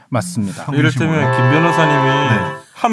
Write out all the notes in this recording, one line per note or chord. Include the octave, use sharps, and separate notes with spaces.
C3 A3 E4 A5